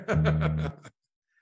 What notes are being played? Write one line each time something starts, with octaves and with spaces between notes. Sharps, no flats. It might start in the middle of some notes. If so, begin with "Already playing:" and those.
D#2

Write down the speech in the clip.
Ah,